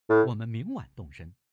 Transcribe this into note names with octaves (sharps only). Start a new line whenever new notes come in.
A2